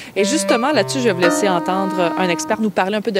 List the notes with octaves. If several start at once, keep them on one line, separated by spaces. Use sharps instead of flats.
G3
D5
C3
F3 D4 D#4 D#5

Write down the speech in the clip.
Et justement, là-dessus, je vais vous laisser entendre un expert nous parler un peu de